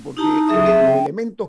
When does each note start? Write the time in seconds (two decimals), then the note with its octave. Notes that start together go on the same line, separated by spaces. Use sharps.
0.17 D#4 E4 G4 A5 A#5
0.47 F#3 G#4 E5 C#6 D#6
0.65 C4 G#4 E5
0.87 G5